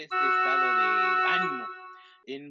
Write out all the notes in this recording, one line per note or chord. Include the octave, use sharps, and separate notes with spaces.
F#4 E6